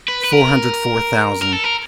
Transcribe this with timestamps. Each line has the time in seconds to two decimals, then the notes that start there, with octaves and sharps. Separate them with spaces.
0.08 B4
0.24 B4
0.32 A#4
1.42 A#4
1.53 A4
1.64 A#4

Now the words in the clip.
404,000.